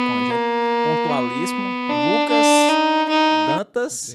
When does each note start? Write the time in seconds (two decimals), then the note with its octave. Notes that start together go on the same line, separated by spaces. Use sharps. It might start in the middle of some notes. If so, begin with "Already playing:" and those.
Already playing: B3
0.31 A#3
1.10 B3
1.90 D4
2.29 D4
2.68 D#4
3.08 D#4